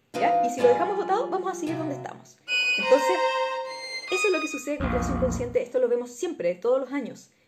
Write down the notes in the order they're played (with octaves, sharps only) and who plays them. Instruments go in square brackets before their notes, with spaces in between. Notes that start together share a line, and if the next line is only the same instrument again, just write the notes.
[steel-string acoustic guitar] F3 D4 D#4 B4 C5 F5
F3 G3 F4 D5 G#5
D#2 C3 F#3
[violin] F#6 D#7
C5 A#5
C7
D#6
[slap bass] A#1 E2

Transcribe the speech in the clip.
Y si lo dejamos votado, vamos a seguir donde estamos. Entonces, eso es lo que sucede con creación consciente, esto lo vemos siempre, todos los años.